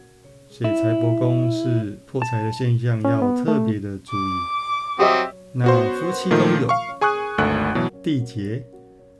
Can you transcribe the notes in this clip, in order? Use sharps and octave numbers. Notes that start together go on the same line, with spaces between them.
E4
A5
C#4
B3
A3
D6
F#3 C4 G4 D#5 E5 D#6
B3 F#4 C5
A#2 D#3 F3 A3
F5 C#6
G#4 G#5 C#6 D#6 F#6
G#1 D2 A3 C#6 F#6
B2 E3 F#3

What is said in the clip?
所以财帛宫是破财的现象，要特别的注意。那夫妻宫有地劫、